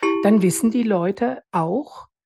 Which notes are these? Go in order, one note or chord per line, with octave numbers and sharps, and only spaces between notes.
E4 G4 A5 C6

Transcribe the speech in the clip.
dann wissen die Leute auch,